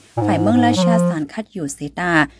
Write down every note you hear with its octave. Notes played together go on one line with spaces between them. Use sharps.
A#2
G#2
G#2
F#3
F3